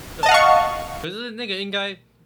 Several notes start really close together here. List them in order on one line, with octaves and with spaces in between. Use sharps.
A5 D#5 F#5 F5 C#6